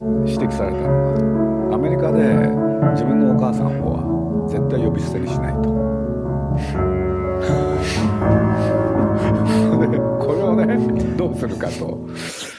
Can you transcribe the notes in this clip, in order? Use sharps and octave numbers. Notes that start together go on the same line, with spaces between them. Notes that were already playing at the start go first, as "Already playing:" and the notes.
Already playing: C#2 F#3 A3
C#3
C#2
F#3
C#3
A3
E4
F#3
C#3
A3
D3
E4
D3
A3
D3
C#3
E2
E3
G#3
C#3
E2
B2
C#2
A3
C#4
B2
C#2
D3
F#2
F#3
C#4
D3
F#2
G#2
A1
F#3
C#4
G#2
A1
A3
B2
C#4
G#4
A3
B2
E2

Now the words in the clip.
指摘されたのがアメリカで自分のお母さんをは絶対呼び捨てにしないと。でこれをねどうするかと